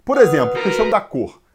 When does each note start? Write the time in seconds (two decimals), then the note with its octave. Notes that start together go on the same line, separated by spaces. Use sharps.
0.13 B4 F#5 D#6
0.55 F#4 A#4 B4